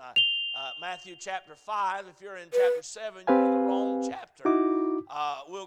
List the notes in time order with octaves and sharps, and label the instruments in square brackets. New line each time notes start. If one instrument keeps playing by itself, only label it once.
[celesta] F7 G7
[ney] B4
[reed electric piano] C4 G4 B4 F5 G#5
D#4 E4 F#4 D6